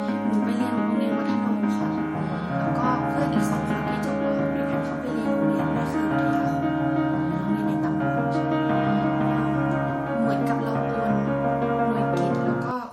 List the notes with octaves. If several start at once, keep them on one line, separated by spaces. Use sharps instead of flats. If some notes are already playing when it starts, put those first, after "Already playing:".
Already playing: G#3 C#4
G#2
G#2
G#2
G#2
G#3
C#4
G#3
G#2
G#2
G#2
D#2
G#3
D#2
D#2
C#3
D#2
G#3
C#3
D#2
G#3
D#2
G#3
G#3
C#4
C#4
D#2
C#4
D#2
D#2
D#3
C#4
D#3
D#2
D#2
D#4
C#3
C#3
D#2
D#4
C#3
D#4
D#2
D#4
D#4
D#2
D#2
C#3
A#3
D#4
D#4
C#2
C#2
D#4
C#2
C#2
C#3
D#4
C#2
C#4
C#3
A#3
C#4
C#2
C#3
C#2
C#4
A#3
A#3
A#3
C#3
F3
A#2
A#2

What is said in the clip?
หนูไปเรียนโรงเรียนวัฒโน ค่ะอืมแล้วก็เพื่อนอีกสองคนที่จบป .6 ด้วยกันเขาไปเรียนโรงเรียนแม่คือวิทยาคม อืมเป็นโรงเรียนในตำบลใช่อืมอืมเหมือนกับเราโอนหน่วยกิตแล้วก็